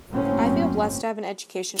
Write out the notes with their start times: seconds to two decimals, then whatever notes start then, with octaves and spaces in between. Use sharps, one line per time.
0.11 G1 A2 F#3 A#3 C4 C#4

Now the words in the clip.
I feel blessed to have an education.